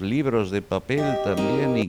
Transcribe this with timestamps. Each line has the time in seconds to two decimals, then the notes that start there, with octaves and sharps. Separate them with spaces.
0.98 G4 D#5 E5
1.37 A#3 C4 D#4 G4 A#4